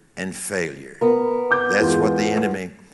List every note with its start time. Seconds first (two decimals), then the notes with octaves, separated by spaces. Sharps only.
1.01 B3 A#4
1.51 D6 G6
1.80 E2 G#3 F4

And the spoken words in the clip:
and failure. That's what the enemy